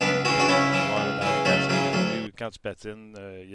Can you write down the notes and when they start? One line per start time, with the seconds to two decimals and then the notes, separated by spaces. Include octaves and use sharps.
0.01 C#2 B3 D4
0.25 C#3 E3 F#4
0.39 D4 F#4
0.48 C#2 C#4 E4
0.73 C#3 E3
0.97 C#2
1.21 C#3 E3
1.45 C#2 F#3 A3
1.69 C#3 E3 F#3
1.93 D2 F#3